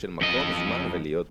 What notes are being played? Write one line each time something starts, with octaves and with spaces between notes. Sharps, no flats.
F2 D#5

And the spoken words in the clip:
של מקום, זמן ולהיות